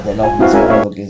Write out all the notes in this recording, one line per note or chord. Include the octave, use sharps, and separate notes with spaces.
F4 G#5
C4 E4 F#4 F5
G#3 C#4 A#4 E5 G#5
A3 C#5 E5 F5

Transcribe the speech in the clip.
dennoch muss man da wirklich